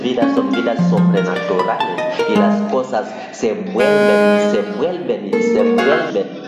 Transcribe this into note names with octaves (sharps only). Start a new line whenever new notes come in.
C#4
C4
F5
F3
F3
A#4
D5
B5
A5
D#5
A#4
G#3
G#3
A#3 A4 A#4
C#5
F#4 G#4 F5
E5 G5 C6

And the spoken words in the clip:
vidas son vidas sobrenaturales y las cosas se vuelven y se vuelven y se vuelven.